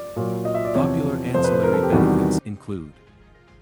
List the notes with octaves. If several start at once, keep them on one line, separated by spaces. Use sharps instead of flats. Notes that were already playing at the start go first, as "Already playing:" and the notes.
Already playing: D5
A#2 F#3
D#5
E5
D5
E2 C3 F3 C#5
F2 C3 F3 C5
B4
C5
A#4
A4
G4
E2 C3 D#3 G3 F#4